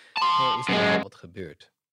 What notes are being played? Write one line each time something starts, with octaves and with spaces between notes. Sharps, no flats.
A5 C6
F#2 G#3